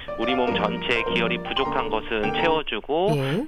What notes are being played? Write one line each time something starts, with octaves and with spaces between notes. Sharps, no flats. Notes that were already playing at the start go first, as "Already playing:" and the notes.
D5
D5
F5
G2 F3 A#3 A#4
C5
G2 F3 A#3 A#4
D5
G5
C6
D3 A#3 D4 A#5
D3 A#3 D4 G5
A#5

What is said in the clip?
우리 몸 전체에 기혈이 부족한 것은 채워주고 예.